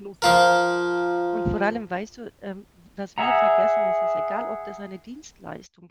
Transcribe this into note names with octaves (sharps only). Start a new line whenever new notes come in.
F3 F4 A#4
G#4 E5 F#5 A#5